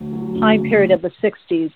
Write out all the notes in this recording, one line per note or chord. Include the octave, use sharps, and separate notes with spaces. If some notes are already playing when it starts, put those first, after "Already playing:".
Already playing: D2 F#3
F#3
D2
C#3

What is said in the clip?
time period of the 60s.